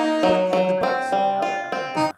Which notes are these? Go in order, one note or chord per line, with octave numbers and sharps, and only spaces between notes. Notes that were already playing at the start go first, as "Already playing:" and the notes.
Already playing: A#3 D#4
F#3
F#3
C4
G3
F4
C4
D#4